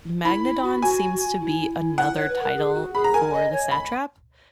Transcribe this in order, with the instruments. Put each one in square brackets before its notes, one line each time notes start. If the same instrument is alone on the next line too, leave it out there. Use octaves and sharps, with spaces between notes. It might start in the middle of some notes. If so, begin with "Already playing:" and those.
[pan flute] E4 [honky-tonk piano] B5
[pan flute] E4
F#4
[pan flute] F#4 [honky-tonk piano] G#5
[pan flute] E4
[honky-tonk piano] F#5
[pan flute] C#5
B4
A#4
G#4
F#4
[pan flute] G#4 [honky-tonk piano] B5
[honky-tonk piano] A#5
[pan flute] A#4 [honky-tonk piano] G#5
[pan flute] D#5
C#5
[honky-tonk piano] B5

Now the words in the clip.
Magnadon seems to be another title for the satrap.